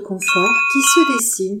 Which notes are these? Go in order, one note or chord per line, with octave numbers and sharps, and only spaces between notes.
D#7
C#6 F6 E7
D#7
E7
C#6 F6 F#7